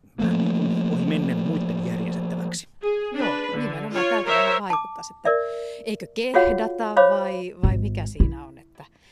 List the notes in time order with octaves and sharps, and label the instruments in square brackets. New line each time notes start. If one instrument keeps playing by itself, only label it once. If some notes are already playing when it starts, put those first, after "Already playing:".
[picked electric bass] F3 A3 A#3
[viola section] G#4
D4 B4
D3
F4 C#5
A#4 C5 C#5 E5
[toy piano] A5 D6
A#4 D5 E5
F4 F#4 G#4 C#5 F5 F#5
C5 C#5 F5 B5 D6
[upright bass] G#1
E4